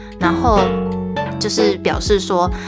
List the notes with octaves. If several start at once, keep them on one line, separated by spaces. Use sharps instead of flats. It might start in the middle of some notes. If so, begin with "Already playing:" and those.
F2 E4
F#3 A4 A#4 C5 E5 F5
C#2 D5 A5
E4 B4 F#5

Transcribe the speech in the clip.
然后就是表示说